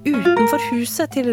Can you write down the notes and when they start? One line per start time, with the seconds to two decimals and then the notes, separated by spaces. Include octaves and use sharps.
0.14 C#4
0.25 F4
0.36 A#4